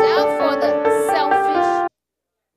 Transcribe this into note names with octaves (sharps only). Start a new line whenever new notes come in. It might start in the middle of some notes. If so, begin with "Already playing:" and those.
Already playing: G4 A4
D4
C#4
D4
A4
G4
G4
F4